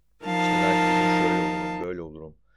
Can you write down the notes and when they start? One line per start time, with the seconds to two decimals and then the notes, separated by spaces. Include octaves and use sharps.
0.23 F3 D#4 A#4 F5 A5